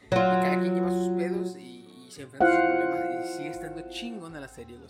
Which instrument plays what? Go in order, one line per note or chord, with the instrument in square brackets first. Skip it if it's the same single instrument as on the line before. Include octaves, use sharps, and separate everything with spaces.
[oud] F#3 F4
[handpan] E4 F4 C5 F5 F#5